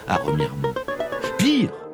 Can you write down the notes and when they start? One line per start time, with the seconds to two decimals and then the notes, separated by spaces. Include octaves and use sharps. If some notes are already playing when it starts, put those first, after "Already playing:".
0.16 C#5
0.28 A#4
0.40 A#4
0.64 A#4
0.76 C5
0.88 C#5
1.00 E5
1.12 C#5
1.24 C5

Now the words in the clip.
à Remiremont. Pire,